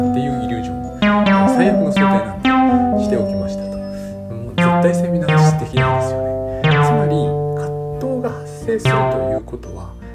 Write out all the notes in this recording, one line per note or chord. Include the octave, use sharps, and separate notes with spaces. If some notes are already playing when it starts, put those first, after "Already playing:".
Already playing: B3
G#3
G3
C4
B3
G#3
G3
G3
C4
B3
G#3
G3
F3
D#3
C3
D#3
D3
C3